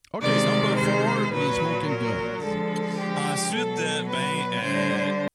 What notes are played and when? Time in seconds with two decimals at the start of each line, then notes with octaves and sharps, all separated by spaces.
0.21 C3 D#3 G#3 D5
0.77 C5
1.32 A#2 F#3 B4
1.87 A#4
2.42 D3 F3 G#3 A4
2.98 G4
3.53 B2 F#3 A4
4.08 B4
4.63 D3 G3 C5